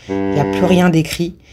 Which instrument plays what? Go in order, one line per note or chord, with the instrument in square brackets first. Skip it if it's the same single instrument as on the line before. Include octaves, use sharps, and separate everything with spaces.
[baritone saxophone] G2